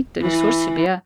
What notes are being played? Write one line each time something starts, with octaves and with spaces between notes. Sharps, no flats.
E3